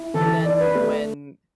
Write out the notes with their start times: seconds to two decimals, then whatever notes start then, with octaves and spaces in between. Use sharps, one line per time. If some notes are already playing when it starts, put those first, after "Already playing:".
Already playing: E4
0.14 E3 A4
0.44 D5
0.60 B4
0.75 A3